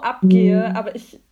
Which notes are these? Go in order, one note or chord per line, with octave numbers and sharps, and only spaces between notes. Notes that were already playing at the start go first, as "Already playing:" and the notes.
F#3